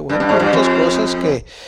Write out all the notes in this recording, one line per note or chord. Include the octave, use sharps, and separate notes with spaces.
G2
G2
G#2
G2
F2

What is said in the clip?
bueno, hay muchas cosas que